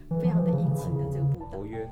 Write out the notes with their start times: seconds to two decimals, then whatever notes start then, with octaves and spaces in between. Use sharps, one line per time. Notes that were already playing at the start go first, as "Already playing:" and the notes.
0.11 E3
0.25 F3
0.39 E3
0.53 C#3
0.68 C#3
0.96 C#3